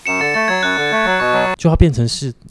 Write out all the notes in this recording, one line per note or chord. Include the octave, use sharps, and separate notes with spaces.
F#2 C#7 E7
D3 A6 C#7
A3 A6
F#3 G#6
F#2 F#6
D3
A3
F#3
B2 C#6
F#3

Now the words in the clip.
就要变成是